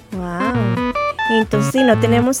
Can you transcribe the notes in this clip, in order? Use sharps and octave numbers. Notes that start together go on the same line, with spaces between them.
C4
A#2
B3
D5
A5
C#3
G#5
A2